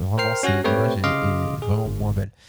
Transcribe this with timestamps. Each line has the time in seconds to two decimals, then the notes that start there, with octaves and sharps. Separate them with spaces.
0.18 A#4 C5 G5 F6 C7
0.43 C#4 F#4 G#5 F#6 A#6
0.64 A3 C4 G4 B4 C#5 G5
1.04 C#3 D#5 F5 C6 D6 F6
1.62 G#4
1.86 G1